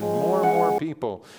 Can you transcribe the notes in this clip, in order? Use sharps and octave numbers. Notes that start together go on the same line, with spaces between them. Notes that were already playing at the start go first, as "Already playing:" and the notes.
Already playing: F3 G#3 C#4 G5
F#5